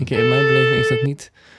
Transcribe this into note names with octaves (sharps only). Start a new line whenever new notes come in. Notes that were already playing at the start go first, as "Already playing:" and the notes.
A4